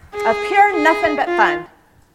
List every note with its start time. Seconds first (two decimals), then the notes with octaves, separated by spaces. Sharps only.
0.15 G#4
0.71 G#4
1.28 F4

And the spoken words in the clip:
of pure nothing but fun.